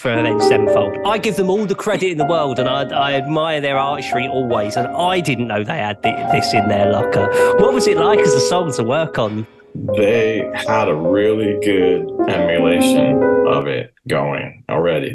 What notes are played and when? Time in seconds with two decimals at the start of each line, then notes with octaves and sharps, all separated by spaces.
0.15 D#4
0.29 G#4
0.40 G4
0.67 D5
2.20 F5
2.58 D#5
2.96 F5
3.74 G5
4.12 F5
4.50 D#5
4.76 F5
5.02 D#5
6.04 F5
6.25 G5
6.30 F5
6.56 F5
6.81 D5
7.00 B4
7.20 B4
7.39 B4
7.58 G#4
7.77 G#4
7.96 G#4
8.16 B4
9.88 C5
10.14 D#5
10.39 D#5
10.66 D5
11.05 C5
11.42 G#4
11.80 G4
12.19 F4
12.38 D4
12.58 C4
12.78 C4
12.96 D4
13.11 G#4
13.21 B4